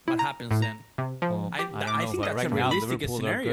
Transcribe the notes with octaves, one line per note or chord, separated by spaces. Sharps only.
E4
A#5
A2
A#5
C3
F3
G4
D6
D#5
G2
B5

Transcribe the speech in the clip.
What happens then? Well, I, I, I think that's right a realistic now, scenario.